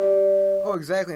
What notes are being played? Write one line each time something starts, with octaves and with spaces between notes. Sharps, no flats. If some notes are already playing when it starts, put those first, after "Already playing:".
Already playing: G3